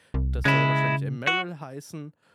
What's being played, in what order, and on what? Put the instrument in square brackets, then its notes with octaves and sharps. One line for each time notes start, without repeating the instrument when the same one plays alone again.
[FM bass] C2
[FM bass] C#3 [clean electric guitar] G#3 E4
[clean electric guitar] F#4